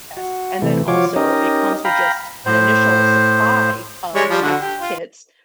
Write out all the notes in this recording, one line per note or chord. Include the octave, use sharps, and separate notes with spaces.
F#4
C3 E3 A3
F3 F4 F#4 C#5 D6
C#4 D#4 G4 A#4 D#5
F5 G5 A#5 B5
A2 C5
G3 G#3 C#5
F3 G3
D3 F#4
G4
F4